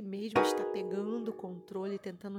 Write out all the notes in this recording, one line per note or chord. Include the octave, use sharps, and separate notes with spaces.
D#4 F#4 G#4 A#4 B4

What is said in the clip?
mesmo está pegando o controle, tentando